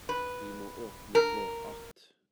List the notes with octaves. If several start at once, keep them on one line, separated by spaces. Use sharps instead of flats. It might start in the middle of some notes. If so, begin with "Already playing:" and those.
B4
A#4